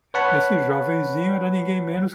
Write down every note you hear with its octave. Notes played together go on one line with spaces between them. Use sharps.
B4 C#5 F#5 A5 B5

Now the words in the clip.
Esse jovenzinho era ninguém menos